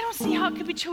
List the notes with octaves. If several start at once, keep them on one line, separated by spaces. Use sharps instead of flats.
G#3 A#3 D#4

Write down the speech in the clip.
don't see how it could be true